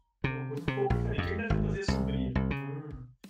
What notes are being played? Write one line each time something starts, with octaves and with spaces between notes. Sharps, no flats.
C3
C3
A#1
F2
G#1
C2
C2
C#3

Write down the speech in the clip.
uma coisa um pouco diferente. Ainda é fantasia sombria. Não,